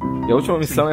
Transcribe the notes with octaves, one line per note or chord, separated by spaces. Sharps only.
C3 E3 G3 C4 B5
A#5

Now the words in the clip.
E a última missão Sim.